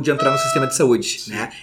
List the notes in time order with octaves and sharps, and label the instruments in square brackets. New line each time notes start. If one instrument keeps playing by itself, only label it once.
[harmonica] E5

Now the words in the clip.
de entrar no sistema de saúde, né?